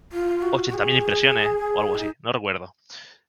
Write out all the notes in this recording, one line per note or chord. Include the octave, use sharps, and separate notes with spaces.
F4
F#4
F#4
G#4
D#4